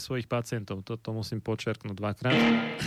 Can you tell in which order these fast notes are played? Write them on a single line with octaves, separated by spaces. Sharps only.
D#3 A#3 A#2